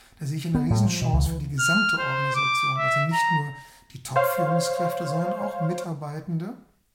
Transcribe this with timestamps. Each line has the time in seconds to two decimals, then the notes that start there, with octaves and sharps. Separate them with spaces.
0.55 B3
0.70 A2
0.85 F3
1.02 B2
1.13 C#2
1.26 E3
1.59 F6
1.98 C5
2.35 D6
2.78 E5
3.13 A#5
4.16 C5 C#5 F5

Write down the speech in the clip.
da sehe ich eine Riesenchance für die gesamte Organisation. Also nicht nur die Top-Führungskräfte, sondern auch Mitarbeitende,